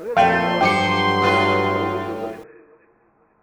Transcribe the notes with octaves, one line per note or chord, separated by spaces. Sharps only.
F2 A#2 A3 F5 G5 C6
G2 F3 F#3 G4 G5 C#7
A2 F4 B4